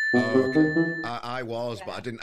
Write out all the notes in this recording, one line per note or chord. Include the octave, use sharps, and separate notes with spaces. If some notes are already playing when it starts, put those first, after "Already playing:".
Already playing: A6
B2
C3
D#3
E3